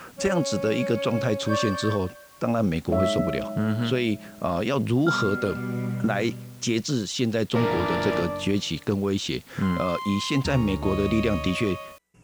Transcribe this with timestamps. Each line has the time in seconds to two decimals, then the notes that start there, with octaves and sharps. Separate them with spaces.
0.19 C#4
1.47 D5 C#6 G6
2.88 F#3 G#3 D#4 C#5 E5
5.07 B2 G3 F6
7.55 F#1 A#2 E3 D4 A#4 D5
9.60 C6
10.45 D2 C#4 A#5
10.82 C#5 D#5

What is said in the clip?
这样子的一个状态出现之后。当然，美国会受不了，所以啊，要如何的来节制现在中国的这个崛起跟威胁？呃，以现在美国的力量，的确